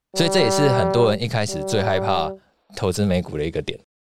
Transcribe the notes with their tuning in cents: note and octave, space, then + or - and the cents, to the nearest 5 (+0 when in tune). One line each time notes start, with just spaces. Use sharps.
G3 -25
G3 -35